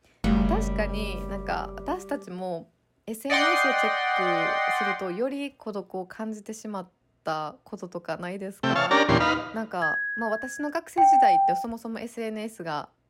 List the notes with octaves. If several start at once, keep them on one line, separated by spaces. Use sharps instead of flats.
F#1 G3 A3
D5 D#5 F#5 G5 C6
C3 A3 G5
C#5 F5 A5
C#4 D4 G4 A#4 D5 A#5
E2 A#2 D3 C#4 G4 C6
D#4 B4 F5
G#6
G5